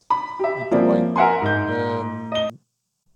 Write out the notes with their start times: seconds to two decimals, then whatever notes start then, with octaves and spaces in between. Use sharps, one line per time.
0.10 B5
0.39 G4 E5
0.71 F3 A#3 C4 C#4 E4 D5
1.16 A#4 E5 F#5 G#5 C6
1.41 G#2 G6
2.32 D#5 G7